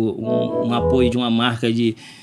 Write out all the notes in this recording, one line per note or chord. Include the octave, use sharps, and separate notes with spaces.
B2 A3
G2 B2 E4
G#3
E2 B4